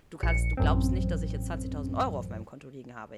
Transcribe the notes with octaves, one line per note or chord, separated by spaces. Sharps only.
A#1 C#7
A1 F#2 C4